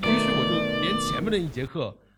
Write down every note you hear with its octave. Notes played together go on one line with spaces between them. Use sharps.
B2 D#3 A3 D5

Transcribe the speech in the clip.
于是我就连前面的一节课